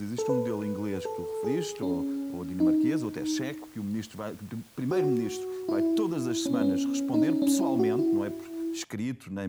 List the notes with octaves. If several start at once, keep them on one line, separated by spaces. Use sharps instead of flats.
A4
B4
A4
G#4
C#4
D#4
F#4
E4
C#4
B3
C#4
D#4
C#4
C#4
E4
F#4
E4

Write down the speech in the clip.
Existe um modelo inglês que tu referiste, ou, ou dinamarquês, ou até checo, que o ministro vai, o primeiro-ministro vai todas as semanas responder pessoalmente, não é por escrito nem